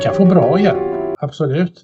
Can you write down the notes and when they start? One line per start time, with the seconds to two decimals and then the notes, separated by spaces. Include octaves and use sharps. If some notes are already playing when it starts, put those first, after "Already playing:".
Already playing: F#2 D#3 C#5
0.09 G4
0.25 F#4
0.42 G4
0.59 F#4
0.74 F4
0.92 E4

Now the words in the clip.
kan få bra hjälp, absolut.